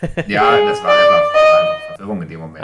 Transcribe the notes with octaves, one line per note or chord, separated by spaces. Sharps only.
G#4
D5
D#5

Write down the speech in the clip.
ja, das war einfach, war einfach Verwirrung in dem Moment.